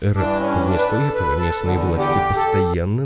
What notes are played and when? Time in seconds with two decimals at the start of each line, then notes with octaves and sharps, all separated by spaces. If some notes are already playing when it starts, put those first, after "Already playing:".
0.16 G2 E3 D4
0.40 C#4
0.65 D4
0.78 B4
0.90 A4
1.14 B4
1.38 A4
1.63 E2 D3
1.99 G4
2.36 A4